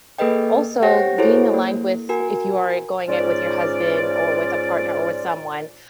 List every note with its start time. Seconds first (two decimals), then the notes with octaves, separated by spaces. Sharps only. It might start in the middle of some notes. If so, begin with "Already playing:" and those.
0.18 A#3 G#4 A4 B4 D#5 G5
0.82 G4 C5 C#5 F#5 G5 A#6
1.18 E4 F#4 G#4 A4 C5 C#5
1.54 A#3
2.09 F#4 A#4 G#5
3.08 G#2 C#4 F4 D5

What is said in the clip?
also being aligned with if you are going it with your husband or with a partner or with someone